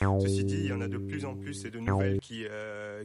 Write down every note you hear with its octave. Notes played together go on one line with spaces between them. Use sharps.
G2
G2